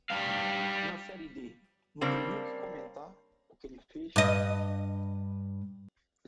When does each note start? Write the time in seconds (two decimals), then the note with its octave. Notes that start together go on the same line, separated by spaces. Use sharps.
0.10 G3 F5
2.01 C#3 G3 A#3 C4 D4
4.16 G2 D#5